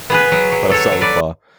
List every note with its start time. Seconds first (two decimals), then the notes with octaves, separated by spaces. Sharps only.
0.10 B3 G#4 B4
0.32 F#3
0.52 F#3
0.69 F#3 A4 C#5
0.91 F#3
1.01 B4 D5